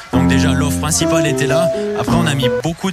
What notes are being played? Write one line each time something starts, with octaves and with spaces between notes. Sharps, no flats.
F2
E4
C3
E5
G#3
A#2
B4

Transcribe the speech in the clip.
Donc déjà l'offre principale était là. Après on a mis beaucoup